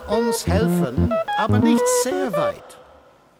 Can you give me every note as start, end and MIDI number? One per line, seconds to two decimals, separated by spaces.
0.12 0.35 70
0.47 0.59 41
0.61 0.84 53
0.97 1.06 41
1.11 1.22 76
1.28 1.43 80
1.49 1.60 44
1.62 1.78 58
1.78 2.02 71
2.11 2.25 66
2.33 2.50 74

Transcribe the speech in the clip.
uns helfen, aber nicht sehr weit.